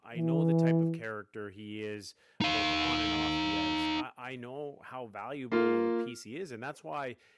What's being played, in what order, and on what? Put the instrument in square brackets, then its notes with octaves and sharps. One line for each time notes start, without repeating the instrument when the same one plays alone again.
[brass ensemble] E3
[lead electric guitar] D#4 F5
[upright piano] A#3 F4